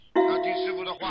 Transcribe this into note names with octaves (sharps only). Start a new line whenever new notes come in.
E4 F#4 E5 F5